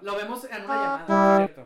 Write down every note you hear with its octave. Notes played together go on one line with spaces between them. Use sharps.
C#4
G3 E4